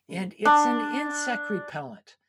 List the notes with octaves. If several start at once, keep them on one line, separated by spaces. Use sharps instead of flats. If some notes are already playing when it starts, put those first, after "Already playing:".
D4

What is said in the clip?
And it's an insect repellent.